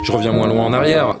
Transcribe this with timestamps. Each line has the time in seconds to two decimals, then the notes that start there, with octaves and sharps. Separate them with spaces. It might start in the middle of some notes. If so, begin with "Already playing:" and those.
Already playing: G#2 A#5
0.09 F5
0.32 F#3 A#3 D#5
0.55 F5
0.78 G#2 D#5
0.94 D#5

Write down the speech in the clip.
Je reviens moins loin en arrière.